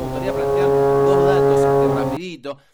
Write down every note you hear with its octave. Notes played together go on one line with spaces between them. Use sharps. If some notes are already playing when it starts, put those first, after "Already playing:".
Already playing: C3
C#3
C3